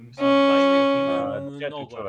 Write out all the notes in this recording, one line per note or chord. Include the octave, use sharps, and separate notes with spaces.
C#4